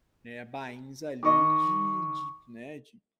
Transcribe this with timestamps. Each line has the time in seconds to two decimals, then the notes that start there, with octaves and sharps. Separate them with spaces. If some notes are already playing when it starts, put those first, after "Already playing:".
1.23 D#3 D#5 C#6 D6